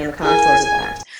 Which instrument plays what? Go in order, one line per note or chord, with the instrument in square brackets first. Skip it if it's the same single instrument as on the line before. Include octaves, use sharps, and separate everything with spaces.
[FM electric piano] E4 G#4 A#4 [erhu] G#5